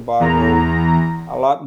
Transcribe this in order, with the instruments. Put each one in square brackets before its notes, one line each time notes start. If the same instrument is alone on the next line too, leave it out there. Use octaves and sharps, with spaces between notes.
[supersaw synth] E2 A#5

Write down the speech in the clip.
borrow a lot